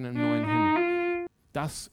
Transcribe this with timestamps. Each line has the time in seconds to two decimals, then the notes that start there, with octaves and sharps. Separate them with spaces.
0.17 D4
0.46 D#4
0.76 F4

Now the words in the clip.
und im neuen Himmel. Das